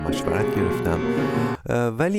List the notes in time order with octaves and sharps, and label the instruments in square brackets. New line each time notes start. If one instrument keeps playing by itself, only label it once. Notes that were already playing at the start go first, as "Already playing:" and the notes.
Already playing: [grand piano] C#3
[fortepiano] C#4
[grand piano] C3 [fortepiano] G#3
[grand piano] B2 [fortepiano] G#3
[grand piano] A#2 [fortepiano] G#3
[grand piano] B2 [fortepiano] F#3
[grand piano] C3 [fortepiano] C#4
[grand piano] B2
[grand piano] C3 [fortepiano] A#3
[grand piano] C#3 [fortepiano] C#4
[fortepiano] A#2 [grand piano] D3